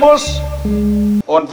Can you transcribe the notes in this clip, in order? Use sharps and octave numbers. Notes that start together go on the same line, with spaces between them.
C#2
G#3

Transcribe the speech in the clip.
muss, und